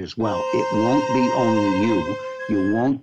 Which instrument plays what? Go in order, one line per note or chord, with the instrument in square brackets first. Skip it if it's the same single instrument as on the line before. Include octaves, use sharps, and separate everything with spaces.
[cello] C5 [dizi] A#5
[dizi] G#6